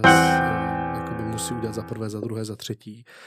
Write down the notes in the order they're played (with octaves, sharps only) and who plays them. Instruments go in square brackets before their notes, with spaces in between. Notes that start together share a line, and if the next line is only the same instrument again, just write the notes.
[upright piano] E2 G5 G6 [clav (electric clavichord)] C4 F#5